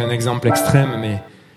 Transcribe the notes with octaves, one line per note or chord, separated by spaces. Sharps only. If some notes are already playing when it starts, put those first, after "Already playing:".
D5
D4 A#4 E5 F#5 G5